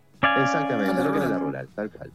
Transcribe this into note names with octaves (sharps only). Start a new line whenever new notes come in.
C#4 D5 F5 G#5